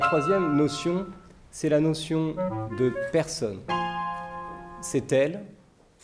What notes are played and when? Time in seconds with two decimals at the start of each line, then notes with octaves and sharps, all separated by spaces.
0.01 F5 C6 E6 F6 E7
2.36 F#3
2.50 A2
2.70 F4
2.96 C#5
3.68 F3 G#5 C6 F7